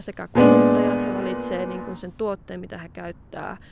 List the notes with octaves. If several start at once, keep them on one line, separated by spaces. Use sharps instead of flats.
A#2 G#3 B3 D4